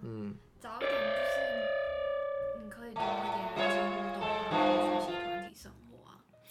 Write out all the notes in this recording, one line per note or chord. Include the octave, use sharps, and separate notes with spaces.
C#5 D5
A2 A3
G3 F4 C#5
G#3 A4
G2 F3 B3
F4